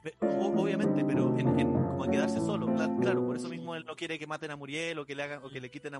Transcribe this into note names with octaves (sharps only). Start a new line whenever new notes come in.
G#3 C#4 F4 A4 D5
E3 G#3 C#4
D3 G3 C4 D#4 G4
C3 D#3 F#3 A3
F2 C#3 F3 A#3 D4
F#2 C#3 F3
F#3 A3 C#4 F#4
A2 E3 A3
A3 C4 F4
B2 F#3 B3